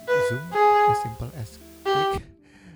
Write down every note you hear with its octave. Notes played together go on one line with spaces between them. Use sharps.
B4
G#4
G4